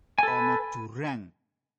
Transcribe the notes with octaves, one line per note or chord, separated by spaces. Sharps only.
A4 B4 G#5